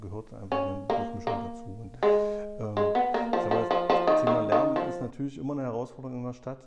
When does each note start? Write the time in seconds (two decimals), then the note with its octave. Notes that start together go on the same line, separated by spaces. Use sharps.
0.52 C#4
0.90 A#3
1.27 A#3
2.03 G#3
2.77 G#3
2.95 B3
3.14 A#3
3.33 F3
3.51 F3
3.71 F3
3.90 F3
4.07 D#3
4.27 D#3
4.52 D#3
4.76 F3